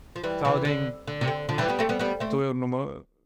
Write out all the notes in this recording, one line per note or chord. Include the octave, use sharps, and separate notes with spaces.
F3
E3 G3
C3 E3
D3
D3
C3
D3
D3 F3
E3 G3
G3 B3
A3 C4
G3 B3
G3 B3
A3 C4